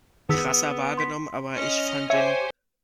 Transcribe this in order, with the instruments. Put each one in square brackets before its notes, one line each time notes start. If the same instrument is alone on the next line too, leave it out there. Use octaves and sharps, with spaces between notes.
[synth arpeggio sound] D#3 [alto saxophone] B3 [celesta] G#4 E6 B6
[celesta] C6 B6
[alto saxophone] C#4 [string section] D#5 F6
[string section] G4 C5 G#5 [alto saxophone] C#5 [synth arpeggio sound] E5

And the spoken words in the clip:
krasser wahrgenommen, aber ich fand den